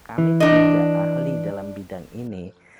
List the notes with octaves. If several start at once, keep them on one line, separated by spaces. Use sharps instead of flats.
E3
D4 D#5